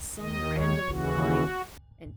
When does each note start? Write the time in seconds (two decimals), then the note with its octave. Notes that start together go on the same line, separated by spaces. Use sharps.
0.19 D#2 D#3 D#5
0.54 C#5
0.88 D#2 C#3 E3 F#4